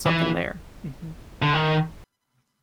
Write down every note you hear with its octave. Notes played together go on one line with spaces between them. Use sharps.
E3
D3
D#3